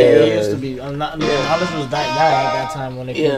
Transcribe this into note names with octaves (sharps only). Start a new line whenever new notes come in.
C#5
G#2 F4
D#4
F5 G5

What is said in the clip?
Yeah, you? It used to be. Um, not, Yeah. Knowledge was that guy at that time when it came Yeah.